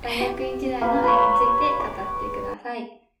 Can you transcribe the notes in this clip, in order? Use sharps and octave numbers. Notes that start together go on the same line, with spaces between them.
G4
A#3 B4
B4 C#5
D6